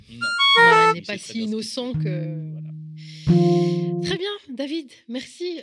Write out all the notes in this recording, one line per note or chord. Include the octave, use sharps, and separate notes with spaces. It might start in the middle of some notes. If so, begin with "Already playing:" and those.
F6
C#6
A#4
A4
D#3
D#3 F3 F4